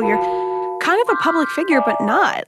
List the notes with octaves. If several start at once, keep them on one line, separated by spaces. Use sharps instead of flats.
F4 F#4 A#4 F5 A5 B5
C6 D6 F6 G6 B6
D5 E5 G#5 A#5 D6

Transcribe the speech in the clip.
You're kind of a public figure, but not.